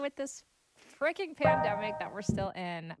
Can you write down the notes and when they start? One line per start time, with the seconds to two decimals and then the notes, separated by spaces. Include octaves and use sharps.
1.45 D#5 G5 A#5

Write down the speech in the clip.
with this freaking pandemic that we're still in.